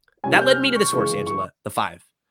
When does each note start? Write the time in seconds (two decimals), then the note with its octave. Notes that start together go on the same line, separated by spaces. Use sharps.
0.24 C3 G3 C#4 G#5
0.32 F6
0.41 G6
0.50 F6
0.76 C#6
0.93 C#3 E3 G#3
1.27 C#6